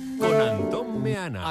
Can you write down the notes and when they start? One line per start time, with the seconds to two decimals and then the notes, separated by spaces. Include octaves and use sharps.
0.21 D3 A3
0.58 G3 A#3 D4 F#4
0.95 C3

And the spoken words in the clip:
con Antón Meana.